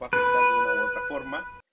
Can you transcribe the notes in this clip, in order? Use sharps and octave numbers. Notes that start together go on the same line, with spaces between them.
B4